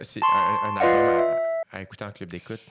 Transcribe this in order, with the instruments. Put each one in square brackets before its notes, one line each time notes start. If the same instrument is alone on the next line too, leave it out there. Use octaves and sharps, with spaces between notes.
[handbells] A5 C6 C#6
F4 B4 D5 D#5 F5 F#5
E5